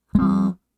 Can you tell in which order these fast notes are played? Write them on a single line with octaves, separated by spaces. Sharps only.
G#3 C4 G3